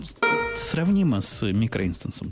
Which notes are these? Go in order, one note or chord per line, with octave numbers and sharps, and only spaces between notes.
A#4